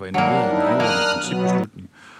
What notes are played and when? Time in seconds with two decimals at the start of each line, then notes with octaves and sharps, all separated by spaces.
0.14 F#3 G3 A#3 D4 A#4
0.46 D#4 E4
0.80 A#3 D#6 F6 F#6
1.22 B2 F#3 B3